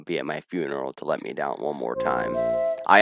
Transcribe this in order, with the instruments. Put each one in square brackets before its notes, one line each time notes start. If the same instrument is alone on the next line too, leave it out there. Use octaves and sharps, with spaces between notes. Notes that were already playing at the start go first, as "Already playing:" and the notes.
[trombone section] A#1 C5
[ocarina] E5